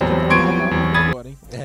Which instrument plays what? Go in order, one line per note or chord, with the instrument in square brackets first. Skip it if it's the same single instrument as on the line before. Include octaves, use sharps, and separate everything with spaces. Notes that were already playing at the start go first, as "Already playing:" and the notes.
[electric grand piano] E2 [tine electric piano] F#3 G3 C4
[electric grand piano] F3 B3 C6 [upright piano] C#6 G#6 D7
[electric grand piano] E2
[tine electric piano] B5 D#6 A6 [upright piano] G#6